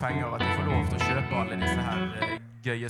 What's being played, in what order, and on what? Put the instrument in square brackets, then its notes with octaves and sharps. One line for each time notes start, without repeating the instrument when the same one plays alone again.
[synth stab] F#2 [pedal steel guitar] D3
[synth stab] F#2 [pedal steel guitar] B3 E4 A4
[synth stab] F#2
[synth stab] E2 A2 [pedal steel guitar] D3
[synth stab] F#2 B2
[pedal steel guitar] B3 E4 A4
[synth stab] F#2 [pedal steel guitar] F#3
[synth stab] F#2
[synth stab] E2 [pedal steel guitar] B3 E4
[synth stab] F#2
[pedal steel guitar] F#3
E4